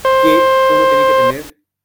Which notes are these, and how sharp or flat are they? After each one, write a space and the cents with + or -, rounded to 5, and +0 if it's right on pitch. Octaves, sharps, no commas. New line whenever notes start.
C5 +15